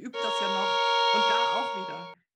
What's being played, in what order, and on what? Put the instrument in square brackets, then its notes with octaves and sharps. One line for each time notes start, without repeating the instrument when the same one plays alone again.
[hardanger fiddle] A#4 C#5